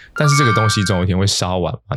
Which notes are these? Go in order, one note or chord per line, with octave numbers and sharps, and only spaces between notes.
F6
D6
C#7
G6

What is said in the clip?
但是这个东西总有一天会烧完嘛。